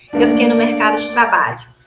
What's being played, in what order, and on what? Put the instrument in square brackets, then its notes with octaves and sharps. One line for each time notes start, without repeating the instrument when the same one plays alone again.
[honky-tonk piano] A3 A#3 D4 [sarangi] D5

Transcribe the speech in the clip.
eu fiquei no mercado de trabalho.